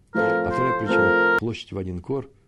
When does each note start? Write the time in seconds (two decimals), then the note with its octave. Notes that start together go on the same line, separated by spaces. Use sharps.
0.14 A2 F3 C4 F4 A4 A#4
0.50 C5
0.88 A2 F3 C4 F4 A4 A#4